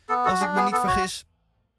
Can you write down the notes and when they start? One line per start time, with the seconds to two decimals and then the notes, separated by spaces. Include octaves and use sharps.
0.09 B3 A4
0.25 F#4 A4
0.40 D4 G#4
0.56 B3 G#4
0.72 B3 A4
0.87 F#4 C#5